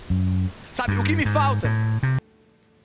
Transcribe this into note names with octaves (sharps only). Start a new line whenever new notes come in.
F#2
G2
G#2
A2
C3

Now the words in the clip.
Sabe, o que me falta?